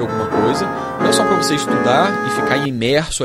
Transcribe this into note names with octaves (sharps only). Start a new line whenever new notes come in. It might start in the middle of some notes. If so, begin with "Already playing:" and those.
Already playing: F#1 F2 C3 D#3
A4
E1 D#2 C#3 F3 A4
G#4
G4
A#2 F#3 A3 C#4 G#4
A2 F#3 B3 D4 F#4 G#4
D#2 D3 F3 A3 D4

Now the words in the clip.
alguma coisa, não é só para você estudar e ficar imerso